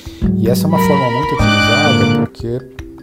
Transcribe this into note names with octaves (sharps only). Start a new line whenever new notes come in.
G#2 F#3
A#4 B5
G#2 D#3 D4 D#5 G5 D6 F#6
A#2 D3 A#3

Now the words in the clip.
E essa é uma forma muito utilizada porque